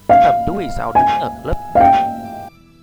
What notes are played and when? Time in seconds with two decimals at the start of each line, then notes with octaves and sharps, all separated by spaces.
0.09 F5
0.95 G#5
1.75 F5
1.80 G5